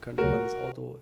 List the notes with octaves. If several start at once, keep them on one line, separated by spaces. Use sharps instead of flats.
D2 C#3 F#3 F#4 A#4